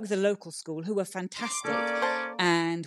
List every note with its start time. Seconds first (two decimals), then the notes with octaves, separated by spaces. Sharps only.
1.36 C6 D6
1.65 A#3 C#4 A4 D5 D6
2.02 C5 A5